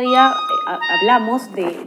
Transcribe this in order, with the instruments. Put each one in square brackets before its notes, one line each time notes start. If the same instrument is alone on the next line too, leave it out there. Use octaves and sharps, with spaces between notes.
[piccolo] D#6
A#5